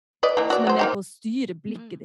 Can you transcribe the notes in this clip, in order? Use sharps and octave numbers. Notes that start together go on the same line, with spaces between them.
B4 D5 D#5
E3 A#3
F#4 D5
F#3 C5
A#3 D#4 G4